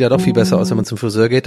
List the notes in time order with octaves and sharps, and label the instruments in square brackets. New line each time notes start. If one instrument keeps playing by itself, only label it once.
[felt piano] F#3